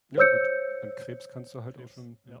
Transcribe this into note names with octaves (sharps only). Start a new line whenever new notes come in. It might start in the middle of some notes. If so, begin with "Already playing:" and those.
C5 C#5 E6 G6 C#7